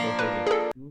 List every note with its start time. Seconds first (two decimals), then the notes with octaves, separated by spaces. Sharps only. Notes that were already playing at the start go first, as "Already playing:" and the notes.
Already playing: F3 A#3 D4
0.19 B4
0.47 G#4
0.51 A4